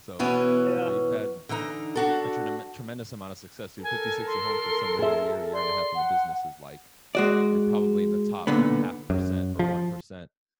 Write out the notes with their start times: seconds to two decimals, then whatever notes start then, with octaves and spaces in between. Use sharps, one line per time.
0.19 B2 E3 B3 C#4
1.49 D3 E3 D#4 A#5
1.95 D4 F#4 A4
3.83 A4 A#4 G#5
4.27 C6
4.99 G#4 E5
5.53 D5 C6
5.95 F#5
7.15 G#3 F#4 D5
8.47 B1 A#2 D3 B3
9.10 F#2
9.59 F3